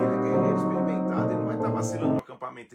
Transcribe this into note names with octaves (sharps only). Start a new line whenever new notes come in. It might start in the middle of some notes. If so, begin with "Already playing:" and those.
Already playing: A#2 G3 C4 D#4 F#4
D3 F#3 C4 D#4 F#4
F#3 C4 D#4 F#4
A#2 A3 D#4
A2 A3 D4 A4 C5
C3 D#3 A3 C4 D#4